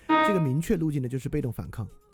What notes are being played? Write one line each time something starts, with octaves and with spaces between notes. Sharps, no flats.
D#4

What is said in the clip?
这个明确路径呢，就是被动反抗，